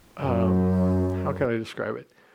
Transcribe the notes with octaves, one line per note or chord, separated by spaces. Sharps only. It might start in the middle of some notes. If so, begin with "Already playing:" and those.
F#2